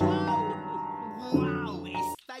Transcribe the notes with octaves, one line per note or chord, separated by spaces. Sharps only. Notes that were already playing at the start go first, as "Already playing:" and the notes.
Already playing: G2 D#3 F#3
A#5
F2 D3 F#3
A#5